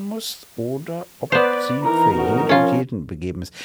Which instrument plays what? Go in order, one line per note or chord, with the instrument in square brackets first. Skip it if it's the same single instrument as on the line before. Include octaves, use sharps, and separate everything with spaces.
[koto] B3 C5 [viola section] B4 D5
[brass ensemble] E3 A#5 [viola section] D#4 A#4
[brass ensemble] A1 B2 F#4
[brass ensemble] F2 F3 [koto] C#4 F4